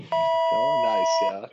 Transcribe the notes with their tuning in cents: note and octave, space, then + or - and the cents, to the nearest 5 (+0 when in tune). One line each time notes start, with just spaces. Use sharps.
E5 +0 B5 -30